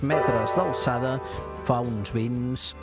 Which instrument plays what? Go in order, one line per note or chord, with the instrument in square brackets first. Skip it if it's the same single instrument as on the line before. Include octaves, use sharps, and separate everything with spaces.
[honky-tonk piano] F#4 G4 A4 B4 D5 D#5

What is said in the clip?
metres d'alçada, fa uns vins